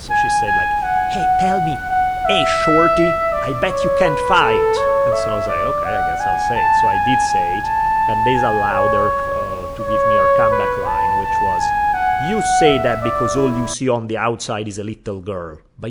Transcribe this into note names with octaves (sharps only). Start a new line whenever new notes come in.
G#5
G#5
F#5
F#5
F#5
E5
D5
C#5
B4
A4
C#5
E5
D5
F#5
G#5
A5
G#5
G#5
A5
G#5
C#5
C#5
B4
A5
A5
G#5
F#5
E5
D5
E4